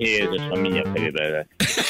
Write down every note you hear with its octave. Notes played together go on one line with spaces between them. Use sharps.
E3 A4
D3
A#4
G#2
G2
G2
A2